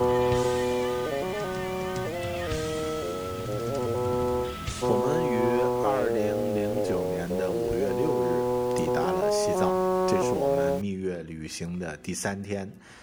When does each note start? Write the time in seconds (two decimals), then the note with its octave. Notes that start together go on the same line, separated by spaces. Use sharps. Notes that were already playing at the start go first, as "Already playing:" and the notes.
Already playing: B2
0.44 B2
1.06 D#3
1.11 C#3
1.22 F#3
1.33 G#3
1.45 F#3
2.06 D#3
2.12 F3
2.47 D#3
3.02 F2
3.13 F#2
3.47 G#2
3.59 A#2
3.70 C#3
3.77 B2
3.86 A#2
3.94 B2
4.82 B2
5.84 G#2
6.05 A#2
6.17 G#2
6.74 G#2
6.85 F#2
7.30 F2
7.35 F#2
7.52 A#2
7.80 C#3
7.86 B2
8.87 B2
9.04 F#3
9.22 G#3
9.55 F#3
10.22 B2
10.35 D#3
10.40 C#3
10.56 C#3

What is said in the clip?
我们于二零零九年的五月六日抵达了西藏，这是我们蜜月旅行的第三天，